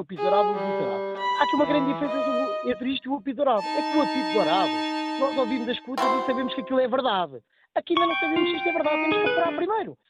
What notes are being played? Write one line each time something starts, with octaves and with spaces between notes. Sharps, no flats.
G#4
G3
B5
E3
D#5
D#4 A5
C4 E4 F#4 C5
C#6
G5
F4
G5
D#4
G#4
B4
D4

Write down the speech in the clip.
apito dourado ou o apito dourado. Há aqui uma grande diferença sobre, entre isto e o apito dourado. É que o apito dourado, nós ouvimos as escutas e sabemos que aquilo é verdade. Aqui ainda não sabemos se isto é verdade, temos que apurar primeiro.